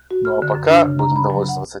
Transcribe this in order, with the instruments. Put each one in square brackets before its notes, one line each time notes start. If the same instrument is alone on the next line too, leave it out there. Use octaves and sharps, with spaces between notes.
[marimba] F#4
F6
D3
F#2
D4
C#3
A#5
B5
F#3
F#5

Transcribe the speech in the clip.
Ну а пока будем довольствоваться